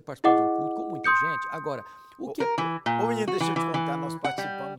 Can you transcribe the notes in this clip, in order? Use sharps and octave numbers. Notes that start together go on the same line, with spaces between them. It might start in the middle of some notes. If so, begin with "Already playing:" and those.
E4 G#4 D#5 F#5 D6
C6 D#6 G6 C#7
A#4
E3
A#2
F#4
E3
E3
E3
F#5
G3